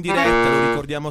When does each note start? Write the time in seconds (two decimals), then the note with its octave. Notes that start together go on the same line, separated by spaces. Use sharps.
0.09 G3
0.16 C#4
0.24 A#2